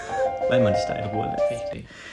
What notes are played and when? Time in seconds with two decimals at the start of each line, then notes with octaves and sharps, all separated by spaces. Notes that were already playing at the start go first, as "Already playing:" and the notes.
Already playing: F5
0.09 G5
0.17 C5
0.26 F5
0.41 C5 F5
0.58 D#5
0.74 F5
0.90 F5
1.13 G5
1.38 D5